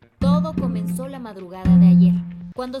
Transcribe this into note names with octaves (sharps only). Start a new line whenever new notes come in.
F3
F3
F3